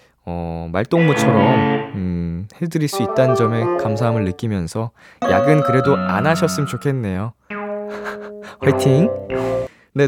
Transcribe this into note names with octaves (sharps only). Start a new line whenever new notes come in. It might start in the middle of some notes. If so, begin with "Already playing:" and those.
D2 B4
A2 C#3
C#4 A4
G3
A3
G4
D#2
F3
C#3
D3
B3 C#5 F5 C#6 D#6
E6
F#2 F6
G#3
G2 C3
A#1 C3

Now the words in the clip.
어, 말동무처럼 음, 해드릴 수 있다는 점에 감사함을 느끼면서 야근 그래도 안 하셨으면 좋겠네요. 화이팅! 네,